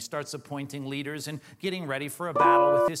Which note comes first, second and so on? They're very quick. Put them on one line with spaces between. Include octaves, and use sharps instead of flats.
D5 B4 F4